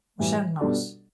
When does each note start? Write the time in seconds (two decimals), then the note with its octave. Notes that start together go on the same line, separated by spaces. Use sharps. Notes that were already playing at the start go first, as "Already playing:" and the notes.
0.19 A2 E3 G3 E4
0.60 B2 G3 D4 A4 D5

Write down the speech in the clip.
att känna oss